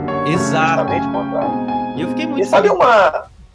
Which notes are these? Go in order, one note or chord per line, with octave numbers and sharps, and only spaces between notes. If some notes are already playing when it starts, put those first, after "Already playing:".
Already playing: F#2 D3 G3 A#3
C#5
C#3 F#3 A3 C#4 C#5
G5
C#3 F#3 A3 C#4 G#5
G5
B2 G#3 C4 D#4 G#5
G#5
B2 G#3 C4 D#4